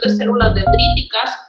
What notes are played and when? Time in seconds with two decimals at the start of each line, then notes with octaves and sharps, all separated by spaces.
0.05 G#3
0.42 E1 F#2
0.67 E1 B1 B2 F5